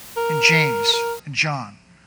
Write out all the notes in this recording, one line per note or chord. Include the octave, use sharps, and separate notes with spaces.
A#4
A#4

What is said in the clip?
and James and John.